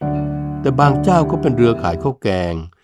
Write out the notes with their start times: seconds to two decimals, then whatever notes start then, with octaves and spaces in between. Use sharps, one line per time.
0.01 D2 D3 F#3 D5 F#5
0.82 D2 D3 F#3 D5 F#5
1.22 E4 G4
1.62 E2 D3 F#3 E4 G4